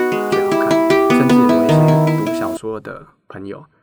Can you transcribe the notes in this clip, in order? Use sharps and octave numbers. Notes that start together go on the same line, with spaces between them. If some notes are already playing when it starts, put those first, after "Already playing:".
Already playing: B3 D#4 F#4
G#3
G4
E4
E4
G4
B3
B3
E4
D#3
E4
E4
E4